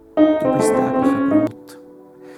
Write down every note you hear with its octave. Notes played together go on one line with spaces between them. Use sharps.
D#4
C4
A3
C4
C4
C#4
D#4